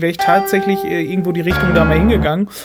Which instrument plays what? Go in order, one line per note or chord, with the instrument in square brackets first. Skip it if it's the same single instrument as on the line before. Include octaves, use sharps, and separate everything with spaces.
[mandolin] G4 G5
[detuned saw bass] D2 [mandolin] A#4 C#5 F5
[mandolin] C#4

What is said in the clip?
wäre ich tatsächlich äh, irgendwo die Richtung da mal hingegangen